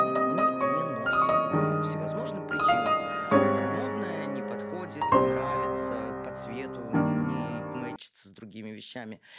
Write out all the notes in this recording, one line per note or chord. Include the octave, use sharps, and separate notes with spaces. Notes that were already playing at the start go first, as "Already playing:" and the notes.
Already playing: C3 G3 C4 D#5 D#6
D#5 D#6
D#5 D#6
C#5 C#6
F6
D#6
C#6
D#5 D#6
G2 D#3 G#3
F6
D#6
F5 F6
D#5 D#6
G#2 G3 C4 C#5 C#6
A#5
C2 C3 G3 C5 C6
G2 D#3 A#3